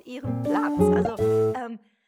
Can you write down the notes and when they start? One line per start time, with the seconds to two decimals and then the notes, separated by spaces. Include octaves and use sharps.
0.24 A#2 C4
0.45 D4 D5
0.77 F2 F#3 G#4
1.05 F5 A5
1.19 A2 A4 E5